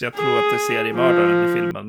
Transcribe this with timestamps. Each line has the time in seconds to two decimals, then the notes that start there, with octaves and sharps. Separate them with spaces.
0.15 G#4
0.95 F3